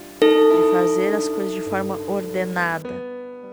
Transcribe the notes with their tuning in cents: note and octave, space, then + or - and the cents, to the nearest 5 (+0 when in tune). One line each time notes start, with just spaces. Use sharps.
D#4 +0 A4 +25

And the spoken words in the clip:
de fazer as coisas de forma ordenada